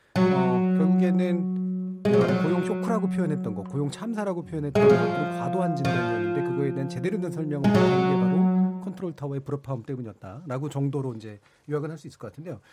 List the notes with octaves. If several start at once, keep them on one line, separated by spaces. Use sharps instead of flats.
F#3
G#3
F#3
F3
F#3
G#3
F#3
F3
F3
G#3
F#3